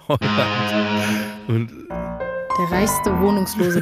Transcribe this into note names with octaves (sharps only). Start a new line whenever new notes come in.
G#2
A#1
C5
C6
G1
B5
E1
A#5